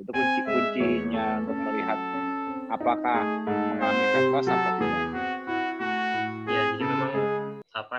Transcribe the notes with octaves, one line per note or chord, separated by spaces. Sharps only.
C4 G#5
G#3 E5
E2 C#5
A3 A4
C#4 A4
F#3
C#4
C4
D#4
A3 G#4
G#2 A4
C4 C5
C3
F#3 A4
E2 G#4
C4 F#4
E4 F#4
A3 F#4
A2
C4 G#4
C#3 A4
G#3 G#4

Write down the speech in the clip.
itu kunci kuncinya untuk melihat apakah mengalami fat loss apa tidak gitu. Ya jadi memang apa